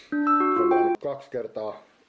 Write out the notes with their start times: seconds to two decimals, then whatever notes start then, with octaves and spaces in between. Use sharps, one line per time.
0.12 D4
0.27 E6
0.40 F#4
0.56 F4
0.71 G5